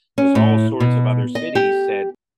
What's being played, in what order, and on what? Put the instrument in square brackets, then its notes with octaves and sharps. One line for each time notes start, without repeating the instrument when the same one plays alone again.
[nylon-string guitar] C#4
A2
B2
D#5
G4